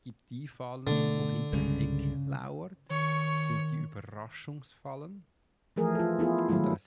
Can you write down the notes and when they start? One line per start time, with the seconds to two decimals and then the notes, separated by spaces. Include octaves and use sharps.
0.87 B2 D3 A3
1.53 C2 G2 C#3 G#3
2.90 D#3 C#5 C#6
5.76 E3 F3 A3 G#4 A#4
5.95 F4 A4
6.19 B3 E4 F4 G#4
6.49 D#3 F#3 G#3 A3 E4